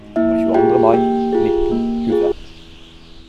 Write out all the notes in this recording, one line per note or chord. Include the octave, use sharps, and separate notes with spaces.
A#3 E4 E5
F4 G4 G#4 G5
A#3 G4 G5
F4 G#4
A#3
F4 G#4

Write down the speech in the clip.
var 22. mai 1925.